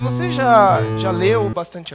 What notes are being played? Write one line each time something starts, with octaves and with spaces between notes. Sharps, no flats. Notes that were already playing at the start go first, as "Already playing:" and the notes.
Already playing: B2
B2
A2
A2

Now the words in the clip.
você já, já leu bastante